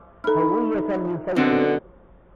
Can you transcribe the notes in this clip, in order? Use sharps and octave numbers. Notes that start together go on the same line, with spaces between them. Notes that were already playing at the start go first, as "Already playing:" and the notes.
D#4 E4 A4 F6
F#2 B2 D3 C4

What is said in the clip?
هوية من صوتك